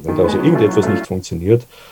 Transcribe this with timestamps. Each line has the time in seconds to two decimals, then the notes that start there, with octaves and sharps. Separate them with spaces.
0.08 D#3
0.24 G#3 B3
0.38 F#3
0.53 A3 C#4 F4
0.69 F#3
0.83 A3 C#4 F4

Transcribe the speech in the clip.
Wenn da also irgendetwas nicht funktioniert,